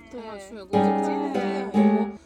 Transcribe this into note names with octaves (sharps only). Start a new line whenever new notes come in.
G3 B3 C#4 D#4 G#4
G3 B3 E4 B4
G#3 A3 B3 G4 B4 C#5